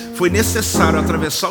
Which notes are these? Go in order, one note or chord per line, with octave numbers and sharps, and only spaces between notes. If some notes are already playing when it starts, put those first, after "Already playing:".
Already playing: A#3
F2
E2 F3 G#3 C4 D#4 G4